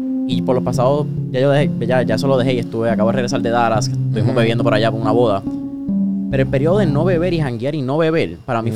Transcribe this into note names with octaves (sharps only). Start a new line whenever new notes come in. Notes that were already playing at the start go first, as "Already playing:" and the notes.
Already playing: C4
F3
C#3
C#3
F3
C4
C#4
G3
C#4
C3
C3
C#4
C#4
C#4
G3
C2
C2
C2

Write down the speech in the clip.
Y por los pasados, ya yo dejé, ya, ya eso lo dejé y estuve, acabo de regresar de Dallas, que estuvimos bebiendo por allá por una boda. Pero el periodo de no beber y janguear y no beber, para mí Mm.